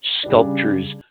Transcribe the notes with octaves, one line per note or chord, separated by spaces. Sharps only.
C#3 G3 D4